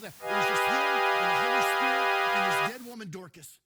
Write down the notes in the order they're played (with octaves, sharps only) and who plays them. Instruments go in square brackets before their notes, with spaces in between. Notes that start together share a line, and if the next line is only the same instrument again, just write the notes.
[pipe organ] G4 B4 D#5 F5 G#5